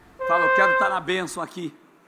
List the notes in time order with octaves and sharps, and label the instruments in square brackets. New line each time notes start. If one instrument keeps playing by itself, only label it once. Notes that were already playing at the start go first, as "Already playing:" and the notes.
[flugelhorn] C5